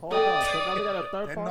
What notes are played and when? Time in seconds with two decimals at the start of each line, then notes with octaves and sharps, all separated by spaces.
0.11 A4 D5 D#5 G5 D#6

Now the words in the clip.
Hold on. So now we got a third they party.